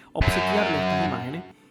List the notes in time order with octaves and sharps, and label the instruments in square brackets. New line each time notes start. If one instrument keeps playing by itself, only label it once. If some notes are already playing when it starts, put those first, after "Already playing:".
[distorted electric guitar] F#2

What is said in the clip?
obsequiarle estas imágenes